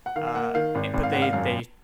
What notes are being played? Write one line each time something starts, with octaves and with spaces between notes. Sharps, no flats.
F#5
D#3 F5
F5
A#3 F#5
D#3 F5
G#1
G#1
F5
G#1 F#5
F5
F#2 F5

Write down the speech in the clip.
uh, but they they